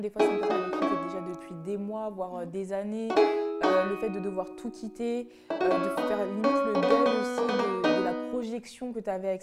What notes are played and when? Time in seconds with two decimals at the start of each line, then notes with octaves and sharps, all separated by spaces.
0.19 E4 G#4
0.43 G#4
0.50 D#4 F#4
0.73 D#4
0.82 C#4 E4
3.10 F#4
3.16 E4 G#4
3.63 D#4 F#4
5.50 E4
5.61 F#4
5.71 C#4 E4
5.97 B3 D#4
6.44 C#4
6.75 C#4
6.83 B3
6.90 C#4
7.06 B3
7.38 A#3
7.49 B3
7.59 A#3
7.84 B3 D#4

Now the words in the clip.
Des fois, c'est Mm. une personne avec qui tu es déjà depuis des mois, voire euh, Mm. des années. Euh, le fait de devoir tout quitter, euh, de faire limite le deuil aussi de, de la projection que tu avais avec